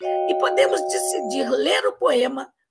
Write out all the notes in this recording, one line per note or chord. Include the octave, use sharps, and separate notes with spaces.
F#4 C#5 D#5 F5 G5